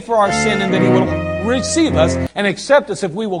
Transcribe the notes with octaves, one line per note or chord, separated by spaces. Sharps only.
D2 A4 F5
B2 D#3 F#3
F2 D#5
F2 C3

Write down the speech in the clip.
for our sin, and that He will receive us and accept us if we will